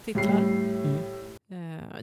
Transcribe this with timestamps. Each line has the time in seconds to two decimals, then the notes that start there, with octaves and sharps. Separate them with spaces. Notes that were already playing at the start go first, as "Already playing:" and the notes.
0.15 A2 G3 C7